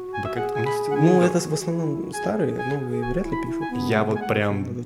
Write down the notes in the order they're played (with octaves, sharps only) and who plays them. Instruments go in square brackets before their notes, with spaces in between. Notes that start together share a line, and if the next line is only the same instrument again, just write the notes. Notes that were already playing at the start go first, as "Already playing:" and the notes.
Already playing: [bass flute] F#4
[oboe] G#5
E5
[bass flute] G#4 [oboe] F#5
[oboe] G#5
B5
F#5
G#5
[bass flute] F#4
G#4
F#4
E4
F#4
[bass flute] G#4 [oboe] G#5
[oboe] G#5
[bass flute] G#4
[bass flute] F#4 [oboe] G#5
[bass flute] E4
[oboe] B5
[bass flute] E4
[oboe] G#5
[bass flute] B3
[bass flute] G#3 [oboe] F#5
[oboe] G#5
F#5